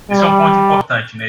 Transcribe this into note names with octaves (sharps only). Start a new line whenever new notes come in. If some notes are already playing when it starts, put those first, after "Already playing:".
G3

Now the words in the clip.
Esse é um ponto importante, né?